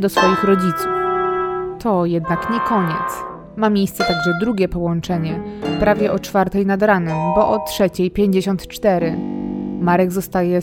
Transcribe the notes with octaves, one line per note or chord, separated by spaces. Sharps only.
E4 C5 A5
F#4 G4
B1 A#2 C5
F5
G2
G#3
G2 D3 E3 A4 F5
A#3 C#5
B4 D#5 G5 A#5 B5
G1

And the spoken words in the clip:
do swoich rodziców. To jednak nie koniec. Ma miejsce także drugie połączenie, prawie o czwartej nad ranem, bo o 3.54. Marek zostaje